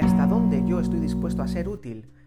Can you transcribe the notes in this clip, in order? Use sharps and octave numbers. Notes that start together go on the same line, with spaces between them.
B1 F#3 A#3